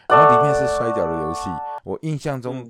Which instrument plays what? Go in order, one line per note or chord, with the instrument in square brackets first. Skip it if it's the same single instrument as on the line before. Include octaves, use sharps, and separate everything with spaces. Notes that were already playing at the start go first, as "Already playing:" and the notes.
[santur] A3 D5 F#5